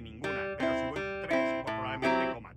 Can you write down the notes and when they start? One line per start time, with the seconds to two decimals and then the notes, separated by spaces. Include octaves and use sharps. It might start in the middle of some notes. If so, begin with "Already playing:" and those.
0.24 G3
0.60 C4 E4
0.96 G3
1.31 C4 E4
1.67 A2
2.02 F#3 C4 E4 G4